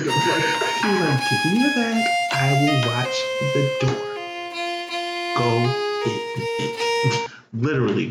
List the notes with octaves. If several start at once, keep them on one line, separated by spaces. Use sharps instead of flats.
A#5
G#5
G#5
G#5
F5
F5
D#5
C5
G#4
F4
F4
F4
G#4
A#4
A#4
A#4